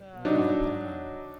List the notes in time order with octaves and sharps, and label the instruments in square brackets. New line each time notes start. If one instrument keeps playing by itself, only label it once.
[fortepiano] F#3 D4 D#4